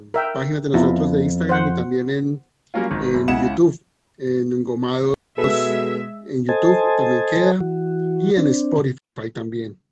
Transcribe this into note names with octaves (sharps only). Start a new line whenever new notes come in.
A#4 E5 G5
F2 B3 E4 F4
C5 F#5
F#3 G3 A#3 C#4 F4
G#1 D#3
F#1
C#2 C#3 E4 F#5 E7
B2 G#3 G#4 A4 B4 E5
A4 C5 D#5 G#5 A5
E3 F#4
C4 D4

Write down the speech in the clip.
páginas de nosotros de Instagram y también en, en YouTube, en Engomados en YouTube también queda y en Spotify también.